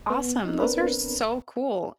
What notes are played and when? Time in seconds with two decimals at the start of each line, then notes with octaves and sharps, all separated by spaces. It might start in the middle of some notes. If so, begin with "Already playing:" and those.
0.10 B3
0.45 D#4
0.60 B3 C4 D4 A#4 B4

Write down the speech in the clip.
Awesome. Those are so cool.